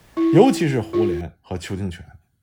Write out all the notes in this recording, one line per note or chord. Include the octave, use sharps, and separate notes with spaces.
E4
F4